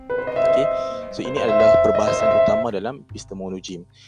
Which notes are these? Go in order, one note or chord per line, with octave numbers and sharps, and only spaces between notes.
B4
C5
D#5
E5
C5
D#5
C5
C5
E5
E5
D#5
C5
E5
E5